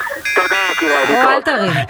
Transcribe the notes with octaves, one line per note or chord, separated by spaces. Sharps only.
G#6 C7 D7 D#7
F#6 G#6 B6 D#7 F7
G6 G#6 A#6 C7